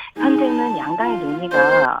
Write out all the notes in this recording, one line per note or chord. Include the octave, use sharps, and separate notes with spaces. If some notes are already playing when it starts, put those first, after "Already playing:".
D#4 G#4
A5
F4
C5